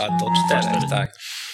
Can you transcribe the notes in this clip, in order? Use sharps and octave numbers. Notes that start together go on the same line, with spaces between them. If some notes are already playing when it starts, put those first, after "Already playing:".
F3 G#5
F3 A#5
F3 A5
A3 G#5
C#3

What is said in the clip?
2 do 4, 2-4. tak.